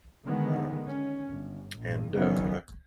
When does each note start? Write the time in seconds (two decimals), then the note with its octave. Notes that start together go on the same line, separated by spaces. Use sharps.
0.25 D3 D#3 G#3 B3
0.86 C#4
1.28 G1
1.78 A#1 G2
2.13 F#1 D#3 F#3 B3 C#4